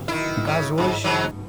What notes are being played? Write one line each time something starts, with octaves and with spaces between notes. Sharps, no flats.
D#3 E4
C#3
G#2
G#2 E3 F#3